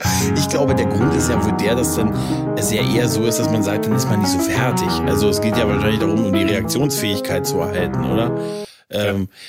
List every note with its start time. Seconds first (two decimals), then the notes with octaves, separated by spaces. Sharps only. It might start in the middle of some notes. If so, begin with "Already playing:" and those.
0.04 F#2
0.20 C#3
0.36 G#3
0.53 C4
0.68 F#2
0.85 C#3
1.01 E2
1.17 D#3
1.33 F#3
1.49 E2
1.66 E2
1.81 D#3
1.97 C2
2.14 C3
2.30 D#3
2.46 G#3
2.62 C2
2.79 C3
2.95 D#3
3.10 A3
3.27 D#4
3.42 D#3
3.58 D#3
3.75 A3
3.91 C3
4.07 F#3
4.24 C#4
4.39 E4
4.55 C3
4.71 F#3
4.87 E2
5.04 C#3
5.20 G#3
5.36 D#4
5.52 E2
5.69 C#3
5.84 A2
6.00 E3
6.17 C4
6.33 E4
6.48 A2
6.64 E3
6.81 C#3
6.97 G#3
7.13 C4
7.29 C#3
7.45 C#3
7.62 G#3
7.78 C2
7.93 C3
8.09 E3
8.25 G#3